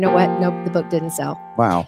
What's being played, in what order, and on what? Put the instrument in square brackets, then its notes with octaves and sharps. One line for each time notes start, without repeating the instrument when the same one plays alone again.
[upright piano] F3 A#3 G4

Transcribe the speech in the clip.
know what? No, the book didn't sell. Wow.